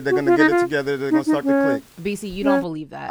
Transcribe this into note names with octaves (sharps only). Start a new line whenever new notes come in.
F#4
F4
D#4
F4
D#4
D#4
C#4
C#4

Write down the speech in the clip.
They're going to get it together. They're going to start to click. BC, you don't believe that.